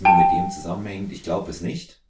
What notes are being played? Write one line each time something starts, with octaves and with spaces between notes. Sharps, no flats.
G5 A5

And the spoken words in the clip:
nur mit dem zusammenhängt. Ich glaube es nicht.